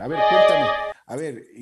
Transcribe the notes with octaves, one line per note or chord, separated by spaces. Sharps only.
G#4 D5 D#5